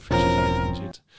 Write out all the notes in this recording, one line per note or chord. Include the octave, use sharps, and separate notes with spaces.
E1 F3 C4 C#4 A#4